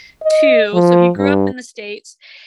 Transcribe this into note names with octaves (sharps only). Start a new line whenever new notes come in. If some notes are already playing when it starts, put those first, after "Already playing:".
D#5
F3
G2